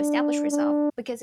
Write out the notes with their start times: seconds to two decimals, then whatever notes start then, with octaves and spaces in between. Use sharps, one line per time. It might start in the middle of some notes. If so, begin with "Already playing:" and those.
Already playing: D4
0.51 D4